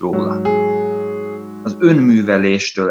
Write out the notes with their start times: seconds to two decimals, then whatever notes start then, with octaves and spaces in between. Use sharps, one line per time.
0.13 G#2 F#3
0.45 G#4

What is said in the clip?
róla az önműveléstől